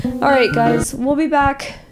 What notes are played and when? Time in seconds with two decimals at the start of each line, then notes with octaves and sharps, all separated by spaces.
0.04 B3 C4
0.29 F6 F#6
0.51 D3
0.65 E3 D#4 F4